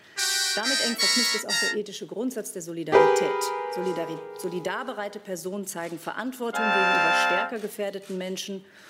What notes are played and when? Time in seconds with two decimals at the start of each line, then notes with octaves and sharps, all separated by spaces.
0.17 F#4 G4 G5
0.63 D#4 A4 D#5 E5 G5
0.98 A#4 C#5 E5 A#5 B5 C#6
1.49 C#4 F5 A5 A#5
2.92 G4 G#4 A#4 B4
6.54 G3 C4 F5 A5